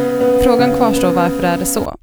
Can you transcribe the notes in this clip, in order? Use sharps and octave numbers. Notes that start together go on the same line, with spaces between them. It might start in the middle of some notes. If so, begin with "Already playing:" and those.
Already playing: C#3 B3
B3
C#3
B3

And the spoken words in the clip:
Frågan kvarstår varför är det så?